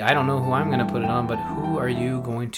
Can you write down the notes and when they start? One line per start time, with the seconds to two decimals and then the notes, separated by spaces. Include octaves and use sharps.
0.11 G1 A5
0.43 A5
0.57 G2 E3 A3
0.72 G5
1.03 E2 G5
1.34 A5
1.49 E3 G3
1.64 G5
1.95 A1 E5